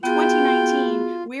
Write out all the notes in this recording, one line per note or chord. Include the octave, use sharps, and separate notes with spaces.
B3 F4 F#4 G#4 G5